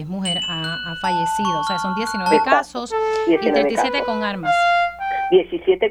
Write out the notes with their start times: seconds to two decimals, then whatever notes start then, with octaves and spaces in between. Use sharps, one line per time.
0.25 F#7
0.42 E7
0.64 F#6
1.04 A5
1.45 C#6
1.67 F6
2.07 F#6
2.26 A5
2.91 A4
3.34 G4
3.75 B4
4.44 F5
5.00 G5